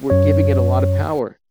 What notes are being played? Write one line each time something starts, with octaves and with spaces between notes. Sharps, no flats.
F#2 C#5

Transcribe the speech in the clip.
We're giving it a lot of power.